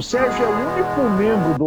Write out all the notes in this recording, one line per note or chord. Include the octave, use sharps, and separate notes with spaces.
E2 B2 G#3 B3 G#4